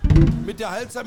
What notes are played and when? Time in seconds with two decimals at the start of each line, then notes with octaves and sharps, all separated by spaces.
0.04 D4
0.10 D3
0.16 E4
0.21 C4
0.27 A#3